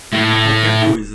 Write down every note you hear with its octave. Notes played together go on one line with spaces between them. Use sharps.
A2